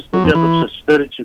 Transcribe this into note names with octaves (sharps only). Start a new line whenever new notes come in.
F#3
F2
E3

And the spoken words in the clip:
studia, to przez 4 czy